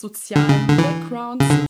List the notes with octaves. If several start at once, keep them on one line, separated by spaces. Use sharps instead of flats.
D3
C#3
D3
E3
C#3
D3